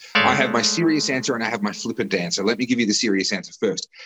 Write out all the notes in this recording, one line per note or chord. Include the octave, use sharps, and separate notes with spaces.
G#3 A3 C#5 D5 E5 F5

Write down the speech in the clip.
I have my serious answer and I have my flippant answer. Let me give you the serious answer first.